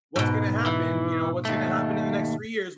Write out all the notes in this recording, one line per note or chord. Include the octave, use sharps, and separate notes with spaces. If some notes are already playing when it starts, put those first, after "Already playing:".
G#2 B2
E3
D#2 A3